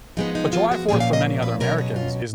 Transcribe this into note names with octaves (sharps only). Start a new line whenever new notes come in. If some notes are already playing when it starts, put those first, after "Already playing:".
F3 G#3 B3 D#4
D#4
F4
F#4
A#2 F3 A#3 C#4 G#4
F5
D#5
B4
B2 F#3 C#4 A#4
G#4
F4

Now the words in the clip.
But July 4th, for many other Americans, is